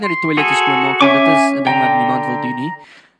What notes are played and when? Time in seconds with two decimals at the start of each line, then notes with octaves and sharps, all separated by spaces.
0.03 C6
0.37 F#4 G#4 A4
1.01 C#4 E5 G#5 D6
1.67 D3 G5 A#5